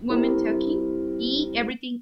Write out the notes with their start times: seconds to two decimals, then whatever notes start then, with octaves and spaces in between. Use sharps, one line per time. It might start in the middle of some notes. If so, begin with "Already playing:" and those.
0.10 G3 C4 E4 A#4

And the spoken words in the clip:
Woman Talking y Everything